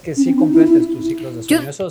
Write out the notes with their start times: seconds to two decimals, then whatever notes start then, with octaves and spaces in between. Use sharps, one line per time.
0.17 C#4
0.25 C4
0.39 D#4
0.53 E4
0.66 E4